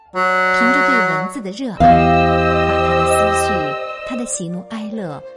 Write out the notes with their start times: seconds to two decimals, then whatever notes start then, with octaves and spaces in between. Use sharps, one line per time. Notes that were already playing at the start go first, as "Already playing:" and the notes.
0.16 F#3
1.80 E2 G4 C5 D#5 F5 E6